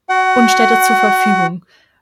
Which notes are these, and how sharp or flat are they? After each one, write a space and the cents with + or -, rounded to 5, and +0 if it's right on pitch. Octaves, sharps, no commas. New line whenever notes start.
F#4 +0 F#5 +25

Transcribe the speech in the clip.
und stellt das zur Verfügung.